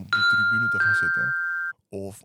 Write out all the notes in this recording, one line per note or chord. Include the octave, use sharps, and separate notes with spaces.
F6
G6